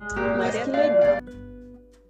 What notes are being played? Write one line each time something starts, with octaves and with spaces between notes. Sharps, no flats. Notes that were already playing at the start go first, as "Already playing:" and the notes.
Already playing: G#3
A#2 G4 A#4
G#3 C5 D#5
A#2 D5 F5
G3 D5 F5